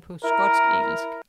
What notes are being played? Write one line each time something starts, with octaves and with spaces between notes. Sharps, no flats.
E4 A#4